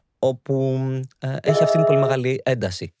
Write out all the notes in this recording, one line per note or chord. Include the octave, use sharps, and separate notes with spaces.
G#4 D#5 E5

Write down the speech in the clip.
όπου ε, έχει αυτή την πολύ μεγάλη ένταση.